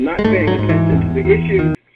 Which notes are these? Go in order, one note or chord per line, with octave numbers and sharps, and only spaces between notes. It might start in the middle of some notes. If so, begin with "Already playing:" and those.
G#3
G#2 A3
F#3
G#2
E3
E2
E2
D#3